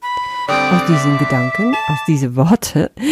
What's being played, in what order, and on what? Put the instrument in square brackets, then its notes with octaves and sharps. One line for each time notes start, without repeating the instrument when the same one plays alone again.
[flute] B5
[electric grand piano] D3 G3 C4 [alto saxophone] D5 [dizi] G5 [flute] D#6
[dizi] E5 [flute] D6
[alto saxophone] A5 [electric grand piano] E7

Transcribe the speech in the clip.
Aus diesen Gedanken, aus diesen Worten